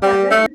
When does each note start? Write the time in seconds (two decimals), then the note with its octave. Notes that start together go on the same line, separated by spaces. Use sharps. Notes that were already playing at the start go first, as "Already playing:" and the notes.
0.02 G3
0.31 A3